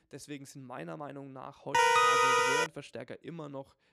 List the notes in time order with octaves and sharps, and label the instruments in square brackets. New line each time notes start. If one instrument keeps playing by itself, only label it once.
[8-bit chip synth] A#4 B4 [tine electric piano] A#5
[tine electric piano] D#6